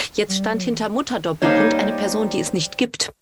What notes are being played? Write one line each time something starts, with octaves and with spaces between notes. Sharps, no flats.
G3 A#3 D4 D#4 C5 C#5